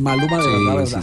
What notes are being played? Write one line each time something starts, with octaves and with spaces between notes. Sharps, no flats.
C6
G5
A#5
D6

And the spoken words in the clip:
Maluma de Sí, verdad, verdad.